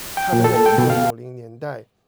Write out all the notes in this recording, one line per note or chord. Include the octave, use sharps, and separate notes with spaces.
G5
A#2
A4
G5
B2
F5